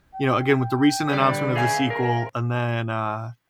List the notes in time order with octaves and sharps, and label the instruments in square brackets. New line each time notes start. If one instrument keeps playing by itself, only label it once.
[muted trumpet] G5
[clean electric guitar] D3 G3 [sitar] B4 D5
[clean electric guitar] G#4 F5 G#5 [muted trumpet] E5
[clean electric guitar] A#4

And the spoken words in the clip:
You know, again with the recent announcement of the sequel, and then uh,